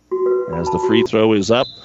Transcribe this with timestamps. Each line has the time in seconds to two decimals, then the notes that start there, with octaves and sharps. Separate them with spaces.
0.12 F#4
0.26 B4
0.53 B5
0.67 A5
0.83 F#4